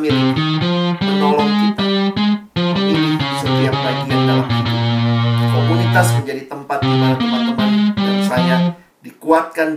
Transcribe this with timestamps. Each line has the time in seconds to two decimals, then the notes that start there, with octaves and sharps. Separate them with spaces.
0.10 C3
0.37 D#3
0.62 F3
1.01 G3
1.39 G#3
1.79 G3
2.17 G#3
2.57 F3
2.76 G3
2.94 D#3
3.20 C#3
3.46 C3
3.73 C#3
4.10 C3
4.50 A#2
4.66 A#2
6.83 C3
7.20 A#3
7.59 G#3
7.98 G3
8.37 F3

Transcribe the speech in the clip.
miliki menolong kita memilih setiap bagian dalam hidup. Komunitas menjadi tempat di mana teman-teman dan saya dikuatkan,